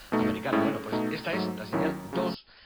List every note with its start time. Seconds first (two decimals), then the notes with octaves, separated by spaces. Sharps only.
0.12 B2 A3 D#4
0.52 A2 G#3 C#4 E4
0.92 B2 A3 D#4
1.33 G#2 F#3 A3
1.73 D#2 D#3 F#3 C#4 E4
2.13 C#3 F#3 A3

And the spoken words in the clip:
americana. Bueno, pues esta es la señal 2.